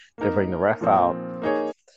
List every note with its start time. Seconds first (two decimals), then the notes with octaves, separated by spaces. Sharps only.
0.18 A#3 D#4 A#4
0.81 A#2 F3 C4
1.42 A#3 D#4 G#4 C#5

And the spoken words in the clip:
They bring the ref out.